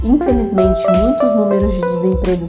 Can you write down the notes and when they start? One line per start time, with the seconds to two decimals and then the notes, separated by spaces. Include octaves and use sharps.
0.21 F4
0.26 G4
0.58 E5
0.85 D5
0.88 E5
1.20 D5
1.51 C5
1.83 B4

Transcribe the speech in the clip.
infelizmente, muitos números de desemprego